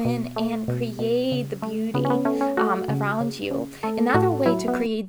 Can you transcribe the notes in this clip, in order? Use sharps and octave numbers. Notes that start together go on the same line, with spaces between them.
B2
A3
B2
B2
C#3
A3
C#3 B3
C#4
B3
A3 C#4
C#4
A3 F#4
C#3
C#3
C#3
A3 A4
A4
A2 F#4
F#3 E4
B3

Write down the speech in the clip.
in and create the beauty um, around you. Another way to create